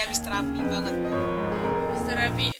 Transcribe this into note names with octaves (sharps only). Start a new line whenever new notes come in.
D#2
C#3
F2 B4
F3
D#5
G#1 C#5
G#2
G#4
F1 A#4
D#2
A#1